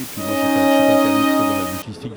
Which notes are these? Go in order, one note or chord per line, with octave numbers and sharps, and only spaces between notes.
C#4 D#4 D#5